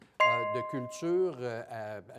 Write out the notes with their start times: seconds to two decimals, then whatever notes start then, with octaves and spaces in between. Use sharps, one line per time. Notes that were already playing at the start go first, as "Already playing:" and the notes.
0.20 D#5 C6 C7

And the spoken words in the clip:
euh, de culture euh,